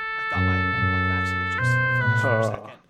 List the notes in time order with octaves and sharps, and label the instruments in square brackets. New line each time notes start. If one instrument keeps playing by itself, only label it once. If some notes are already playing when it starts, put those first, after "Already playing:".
Already playing: [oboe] A4
[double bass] F#2
F#2
[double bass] B2 [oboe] C5
[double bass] A2 [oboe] B4